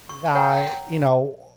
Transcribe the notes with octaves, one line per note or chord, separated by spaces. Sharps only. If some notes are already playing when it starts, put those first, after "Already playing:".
C#6
A#4 C#5 F#5 G5 A#5